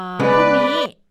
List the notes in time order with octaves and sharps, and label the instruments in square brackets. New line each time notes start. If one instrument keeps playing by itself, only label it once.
[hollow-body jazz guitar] C#3 G#3 B3 [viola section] B4 D5